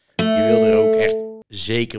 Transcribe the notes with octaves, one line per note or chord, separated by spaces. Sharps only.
A3